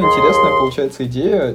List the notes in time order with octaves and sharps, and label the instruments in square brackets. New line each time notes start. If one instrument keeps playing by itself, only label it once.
[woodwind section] D#2 G#4 C6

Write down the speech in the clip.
интересная получается идея,